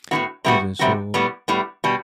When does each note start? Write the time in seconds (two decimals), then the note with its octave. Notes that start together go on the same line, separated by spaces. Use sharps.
0.11 A2 E3 B3 F#4
0.45 C3 G3 B3 F#4
0.79 C3 G3 B3 F#4
1.14 A2 G3 B3
1.48 A2 G3 B3
1.84 B2 G3